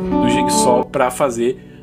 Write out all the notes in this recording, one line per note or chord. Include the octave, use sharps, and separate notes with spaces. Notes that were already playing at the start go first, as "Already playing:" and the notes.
Already playing: F#3
D4
D4
A3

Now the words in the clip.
do Jigsaw para fazer